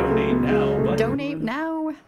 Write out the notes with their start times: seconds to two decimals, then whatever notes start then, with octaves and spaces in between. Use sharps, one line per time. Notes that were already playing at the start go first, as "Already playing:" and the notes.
Already playing: C#2 C#3 F#3
0.11 A3
0.30 B3
0.49 G#3
0.78 A3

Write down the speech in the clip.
Donate now button. Donate now.